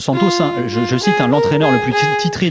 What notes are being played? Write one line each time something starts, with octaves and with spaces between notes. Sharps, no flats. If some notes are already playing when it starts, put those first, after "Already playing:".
F4
F4
G#4
A#4
G#4
G#4